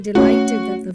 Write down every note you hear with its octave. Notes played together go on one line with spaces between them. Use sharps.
A3 C#4 F#4 C#5